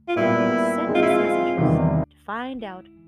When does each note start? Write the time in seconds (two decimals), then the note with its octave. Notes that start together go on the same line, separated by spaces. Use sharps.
0.08 F4
0.16 A#2 G3 B3 E4
0.87 G#3 C4 D#4 G#4
0.95 F4
1.02 E4
1.09 F4
1.57 E2 C3 D#3 G3